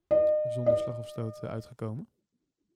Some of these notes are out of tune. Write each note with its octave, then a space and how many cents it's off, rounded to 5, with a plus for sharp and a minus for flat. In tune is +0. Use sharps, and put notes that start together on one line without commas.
D#5 -40
D#5 -45